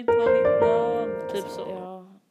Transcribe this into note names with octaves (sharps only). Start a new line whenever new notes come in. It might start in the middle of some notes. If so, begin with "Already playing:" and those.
A#4
C5
D5
A#4